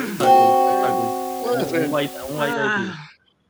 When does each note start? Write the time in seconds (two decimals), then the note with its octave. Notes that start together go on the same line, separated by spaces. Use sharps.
0.20 C4 F#4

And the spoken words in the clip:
Está cool, está cool. Puede ser. Un white, un white IPA.